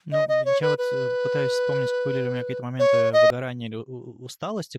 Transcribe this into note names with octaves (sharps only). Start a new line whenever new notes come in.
D#5
D#5
C#5
B4
B4
C#5
D#5